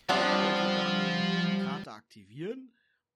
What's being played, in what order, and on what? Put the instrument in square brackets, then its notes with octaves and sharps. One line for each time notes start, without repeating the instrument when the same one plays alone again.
[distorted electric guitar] F3 [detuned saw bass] G3 [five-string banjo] B3 C4 D4